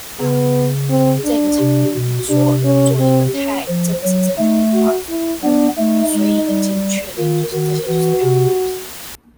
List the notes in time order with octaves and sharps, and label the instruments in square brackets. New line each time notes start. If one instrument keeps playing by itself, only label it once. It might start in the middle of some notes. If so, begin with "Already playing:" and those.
[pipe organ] C#3 [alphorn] B3
[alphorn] C4
D4
[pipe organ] C3
B2
[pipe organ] C3 [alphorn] D4
[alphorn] C#4
C4
C#4
[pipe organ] F3
F#3
[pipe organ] A3 [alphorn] D#4
[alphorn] F#4
E4
[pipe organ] B3 [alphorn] D4
[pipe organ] A3 [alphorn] D#4
[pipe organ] G#3
G3
[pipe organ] D#3 [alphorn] F4
[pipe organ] D#3 [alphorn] F#4
[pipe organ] E3 [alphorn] F#4
[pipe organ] C3